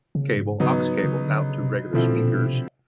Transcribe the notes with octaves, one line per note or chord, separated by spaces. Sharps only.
C#3
G#2
C#3 F#3 B3 D#4
C#3
D3
C#3
C3
B2 D3 F3 A3 C4 E4
A#2
B2
C3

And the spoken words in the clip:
cable, aux cable, out to regular speakers,